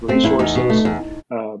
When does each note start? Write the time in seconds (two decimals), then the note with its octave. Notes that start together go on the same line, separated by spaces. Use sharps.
0.08 A3 C4
0.24 E2 E4
0.39 E2 D#4
0.55 B2
0.70 A3
0.85 E2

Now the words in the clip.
resources, uh,